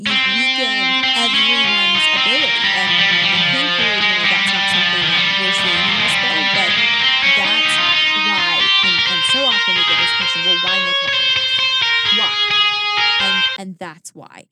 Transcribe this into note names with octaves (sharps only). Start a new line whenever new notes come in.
C#4
C4
C4
C#4
F4
D#4
C4
A#3
G3
F3
G3
F3
G3
F3
G#3
G#3
G3
G3
F3
D#3
F3
G3
D#3
F3
C4
A#3
G#3
G3
G#3
G#3
A#3
C4
C#4
D#4
G4
F4
D#4
F4
G4
A#4
A#4
C5
C5
A#4
G#4
C5
A#4
C5
C#5
C#5
C5
C5
C5
A#4
G#4
G#4
A#4
C5